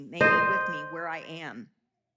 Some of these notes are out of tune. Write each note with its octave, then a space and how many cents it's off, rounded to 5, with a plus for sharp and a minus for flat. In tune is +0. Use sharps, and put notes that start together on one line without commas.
C5 +0 D#5 -10